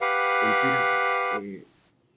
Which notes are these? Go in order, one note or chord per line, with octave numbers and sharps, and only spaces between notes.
G4 B4 F5 F#5